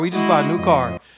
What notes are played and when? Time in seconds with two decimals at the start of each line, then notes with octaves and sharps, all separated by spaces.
0.13 G#3 E4 F#4 D#5
0.56 F2 D#5